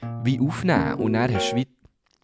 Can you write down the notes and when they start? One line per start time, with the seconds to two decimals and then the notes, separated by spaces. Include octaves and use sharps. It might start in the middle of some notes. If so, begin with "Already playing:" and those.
0.02 A#2
0.74 C#3 A#3
0.98 A3 B3 F#4
1.35 A#4 C#5 G5